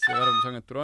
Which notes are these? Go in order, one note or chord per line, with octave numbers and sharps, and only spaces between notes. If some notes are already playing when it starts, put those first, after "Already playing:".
A6
F#5
E6
D#6